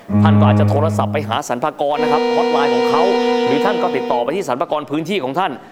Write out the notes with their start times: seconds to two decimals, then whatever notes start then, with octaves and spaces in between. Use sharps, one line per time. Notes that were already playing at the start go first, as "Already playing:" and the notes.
0.10 G#2
1.95 B3 A#4